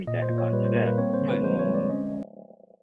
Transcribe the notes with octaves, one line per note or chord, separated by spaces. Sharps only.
A#2 D#5
C5
A#2
C#5
G3 B4
C5
A#3 A#4
B4
C4 C#5
C5
D3
B4
F3 C5
C#5
G#3
D5
C#4 D#5